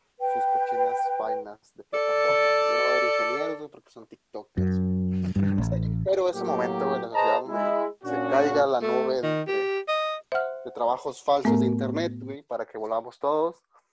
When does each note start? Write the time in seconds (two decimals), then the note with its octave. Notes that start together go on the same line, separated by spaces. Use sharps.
0.20 B4 G5
1.93 A4 D5
4.57 F#2
5.36 G2
5.58 A1
6.34 A2 F#3 A#3 G4
7.14 G#4 B4 C5 D#5 A5 A#5
7.48 G#3 E4
8.04 A#2 C#4 D4 F#4
8.82 A3
9.23 D#3
9.48 G4
9.88 D#5
10.32 C5 E5 F#5 F6
11.45 A2 A3 B3 A#4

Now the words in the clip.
sus cochinas vainas de plataforma. güey. Ya no va a haber ingenieros, güey, porque son TikTokers. güey. O sea, yo espero ese momento, güey, en la sociedad donde se caiga la nube de, de trabajos falsos de internet, güey, para que volvamos todos